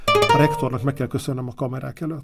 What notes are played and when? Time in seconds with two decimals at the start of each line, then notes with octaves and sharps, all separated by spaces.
0.08 D5
0.15 G#4
0.22 D5
0.29 A#4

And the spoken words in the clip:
a rektornak meg kell köszönnöm a kamerák előtt.